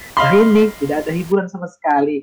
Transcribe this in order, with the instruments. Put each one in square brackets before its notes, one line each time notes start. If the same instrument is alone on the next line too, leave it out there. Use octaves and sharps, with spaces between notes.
[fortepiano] D#5 F5 B5 C6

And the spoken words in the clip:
Nah ini tidak ada hiburan sama sekali.